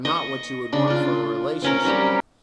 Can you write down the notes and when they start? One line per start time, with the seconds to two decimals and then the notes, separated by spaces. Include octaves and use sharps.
0.05 D#5 C#6
0.73 C#3 D4
0.88 D4 F4
1.62 C4 C#4 A#4
1.85 F#3 G3 G4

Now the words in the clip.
not what you would want for a relationship.